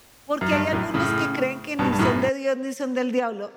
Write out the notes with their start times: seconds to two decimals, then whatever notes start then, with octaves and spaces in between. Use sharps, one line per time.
0.41 F#2
0.52 G2
0.73 F#2 A2
0.94 A2 C#3
1.79 G2 B2
1.93 G2
1.99 F#2 A2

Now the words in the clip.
Porque hay algunos que creen que ni son de Dios ni son del diablo.